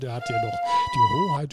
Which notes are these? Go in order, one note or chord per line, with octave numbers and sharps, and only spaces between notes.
F5
B5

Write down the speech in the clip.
der hatte ja noch die Hoheit